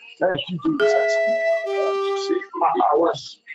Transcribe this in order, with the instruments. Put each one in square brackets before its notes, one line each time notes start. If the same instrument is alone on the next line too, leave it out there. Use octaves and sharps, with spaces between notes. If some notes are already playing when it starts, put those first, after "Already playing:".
[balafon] G#4 [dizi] E5
[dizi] G4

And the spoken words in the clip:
Thank you, Jesus. I, was